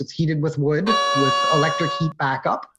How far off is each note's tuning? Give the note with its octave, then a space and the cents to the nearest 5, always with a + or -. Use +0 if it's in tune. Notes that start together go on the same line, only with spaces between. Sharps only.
F#4 -40 C#5 +30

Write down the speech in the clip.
It's heated with wood with electric heat backup.